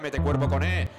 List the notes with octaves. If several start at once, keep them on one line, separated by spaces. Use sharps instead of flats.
E2
C3
F2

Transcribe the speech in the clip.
Mete cuerpo con E.